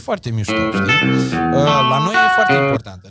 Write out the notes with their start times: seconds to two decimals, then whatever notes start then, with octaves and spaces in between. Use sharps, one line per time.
0.48 A2
0.74 G2
0.89 A4
1.02 C2
1.32 E2
1.67 A3
2.14 F#4
2.49 C#3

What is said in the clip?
foarte mișto, știi? Uh, La noi e foarte importantă.